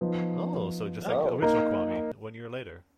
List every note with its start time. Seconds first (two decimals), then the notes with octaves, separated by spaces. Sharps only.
0.01 F3 B3 D#4
1.42 A#3 D#4 A#4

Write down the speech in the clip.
oh, so just like Oh. the original Kiwami, one year later.